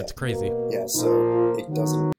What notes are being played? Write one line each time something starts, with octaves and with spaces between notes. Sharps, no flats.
B2 A#3
A#2 F3 A#3 D#4
F4
D#3 F#3 B3 F#4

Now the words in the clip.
it's crazy. Yeah, so it doesn't